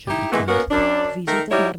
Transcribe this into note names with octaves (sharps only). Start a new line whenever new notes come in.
D#4 E4 G4
A#2 E3 G#3 A3 B3
A#3 B3 C#4 F#4 A#4
F#2 D4
D#3 A3 A#4
F#3 G3 D#4 E4 C#5